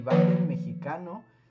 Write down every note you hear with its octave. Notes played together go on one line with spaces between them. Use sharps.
D#3 F3 A#3 B4 C#5